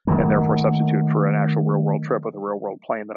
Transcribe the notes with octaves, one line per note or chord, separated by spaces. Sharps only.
D#3 F#3 A3 A#3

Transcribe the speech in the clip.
and therefore substitute for an actual real world trip with a real world plane that